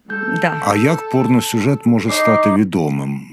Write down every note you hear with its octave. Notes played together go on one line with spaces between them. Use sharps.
A4 G6
D#4 D6 C7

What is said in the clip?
Да. А як порносюжет може стати відомим?